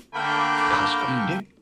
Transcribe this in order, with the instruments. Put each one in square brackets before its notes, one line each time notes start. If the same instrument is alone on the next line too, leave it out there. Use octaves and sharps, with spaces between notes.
[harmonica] D3 B5 [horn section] A3 A#3 G5